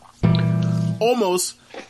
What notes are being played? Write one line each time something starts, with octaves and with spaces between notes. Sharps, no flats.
A#2 E3 G3